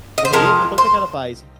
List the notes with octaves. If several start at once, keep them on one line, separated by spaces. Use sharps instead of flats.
D#5
C5
C3 F3 G#3 A#4
C5